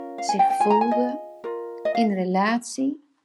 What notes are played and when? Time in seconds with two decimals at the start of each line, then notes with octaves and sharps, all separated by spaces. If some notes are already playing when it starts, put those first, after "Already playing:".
Already playing: C#4 F4 A#4
0.18 F5
0.29 G#5
0.39 G5
0.50 G5
0.60 F4 G#4 G#5
0.70 A#5
0.81 G#5
0.91 D#5
1.44 F4 A#4
1.85 D#5
1.95 F5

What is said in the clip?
zich voelde in relatie